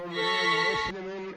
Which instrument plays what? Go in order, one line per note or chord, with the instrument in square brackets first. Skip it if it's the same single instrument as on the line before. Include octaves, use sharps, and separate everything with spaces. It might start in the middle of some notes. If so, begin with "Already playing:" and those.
[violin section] A4 A5 C#6 F6 A#6 B6